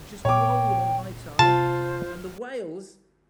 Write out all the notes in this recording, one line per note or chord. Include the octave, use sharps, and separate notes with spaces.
A#2 B3 C#5 G5 D6
C3 F4 C5 A5